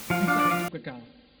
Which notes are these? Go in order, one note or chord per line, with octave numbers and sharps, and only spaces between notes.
F3 F5
D4 F5
D5
F3
F5